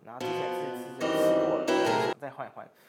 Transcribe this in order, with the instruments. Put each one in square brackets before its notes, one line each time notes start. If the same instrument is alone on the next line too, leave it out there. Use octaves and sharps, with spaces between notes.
[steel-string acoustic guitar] B2 F3 B3
F#2 D#3 E3 G3 C4 D#5
F#3 E4 B4 G5
C3 A3 G#4 A#4